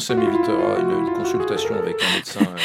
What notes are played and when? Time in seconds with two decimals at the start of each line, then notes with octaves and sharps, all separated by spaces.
0.09 F#4
0.17 F4
0.26 E4
0.35 F4
0.43 E4
0.59 F4
0.76 F#4
0.91 E4
1.08 F4
1.24 F#4
1.40 G#4
1.56 A4
1.65 A#4
1.73 A4